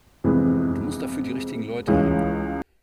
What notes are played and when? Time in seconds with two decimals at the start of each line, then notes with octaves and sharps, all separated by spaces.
0.24 F2 C3 E3 G#3 B3
1.87 C#2 C#3 E3 G#3 C#4